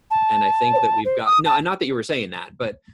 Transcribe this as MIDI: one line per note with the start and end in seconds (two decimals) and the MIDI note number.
0.11 1.00 81
1.05 1.19 72
1.26 1.39 87
1.46 1.56 81